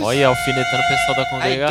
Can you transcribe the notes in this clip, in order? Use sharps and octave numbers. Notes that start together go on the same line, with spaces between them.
F5 F#5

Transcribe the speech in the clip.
Olha, alfinetando o pessoal da A congregação.